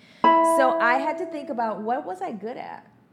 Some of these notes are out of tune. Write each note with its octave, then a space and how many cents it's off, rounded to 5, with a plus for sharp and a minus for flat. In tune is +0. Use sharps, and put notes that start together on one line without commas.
E4 +0 B5 +0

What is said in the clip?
So I had to think about what was I good at?